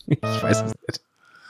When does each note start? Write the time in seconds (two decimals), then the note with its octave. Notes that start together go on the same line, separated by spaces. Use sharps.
0.23 A2 D#5
0.43 A2 E5